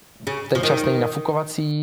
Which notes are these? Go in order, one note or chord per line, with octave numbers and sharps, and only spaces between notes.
C#3
F3
D#3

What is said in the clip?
ten čas není nafukovací.